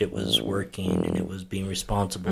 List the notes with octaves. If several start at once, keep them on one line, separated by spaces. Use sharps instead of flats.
A1
E1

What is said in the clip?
It was working and it was being responsible.